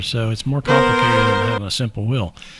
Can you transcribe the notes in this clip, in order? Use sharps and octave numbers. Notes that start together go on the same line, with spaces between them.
B3 A#4 C5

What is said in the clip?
So it's more complicated than having a simple will.